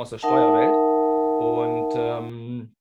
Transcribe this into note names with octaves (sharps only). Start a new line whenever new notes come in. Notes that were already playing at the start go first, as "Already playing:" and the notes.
D#4 A#4 E5 F#5 A5